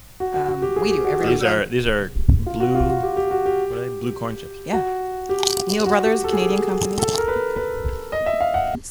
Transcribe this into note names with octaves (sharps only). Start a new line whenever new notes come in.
F#4
F#4
F#4
G4
G#4
G4
F#4
F4
F#4
F4
F#4
G4
G4
F#4
G4
F#4
G4
F#4
G4
A4
G#4
G4
G#4
A4
A#4
B4
B4
D#5
E5
F5
F#5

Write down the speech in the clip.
Um, we do every These are these are blue. What are they? Blue corn chips. yeah. Neal Brothers, Canadian company. This